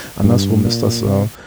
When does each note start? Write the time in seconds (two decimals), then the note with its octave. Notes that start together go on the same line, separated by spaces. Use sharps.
0.24 G2
0.65 A#2
1.05 C3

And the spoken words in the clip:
Andersrum ist das äh,